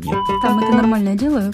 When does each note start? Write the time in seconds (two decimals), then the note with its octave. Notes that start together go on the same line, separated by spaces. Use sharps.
0.07 A5
0.12 G3 B5
0.29 G3
0.45 B3
0.62 A3
0.72 B3
0.83 A3